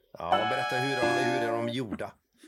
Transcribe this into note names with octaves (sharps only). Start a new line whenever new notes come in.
D5 F#5 G#5 E6
D4 F4